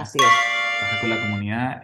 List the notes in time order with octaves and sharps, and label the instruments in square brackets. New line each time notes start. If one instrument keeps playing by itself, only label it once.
[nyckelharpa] D5 F5 [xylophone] C#6 B6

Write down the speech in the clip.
Así es. Trabajar con la comunidad.